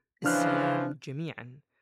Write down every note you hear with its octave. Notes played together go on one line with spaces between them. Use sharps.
C#3 E3 F3 D4 F6 F#6